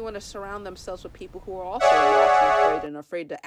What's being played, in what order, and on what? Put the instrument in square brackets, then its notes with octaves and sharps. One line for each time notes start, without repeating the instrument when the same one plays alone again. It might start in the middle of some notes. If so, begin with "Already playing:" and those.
[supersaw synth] G#4 C#5 D5 E5 F#5